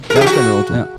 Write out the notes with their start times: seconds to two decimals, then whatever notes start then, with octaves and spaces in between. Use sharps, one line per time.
0.10 A#4
0.16 G#4
0.21 G4
0.26 F#4